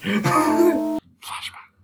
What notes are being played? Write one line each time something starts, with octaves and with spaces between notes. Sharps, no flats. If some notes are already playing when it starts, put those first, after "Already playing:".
F3
D#4
A3